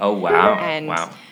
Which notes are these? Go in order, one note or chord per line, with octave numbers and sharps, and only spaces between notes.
G#4
A4
D#5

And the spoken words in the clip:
Oh wow. and wow.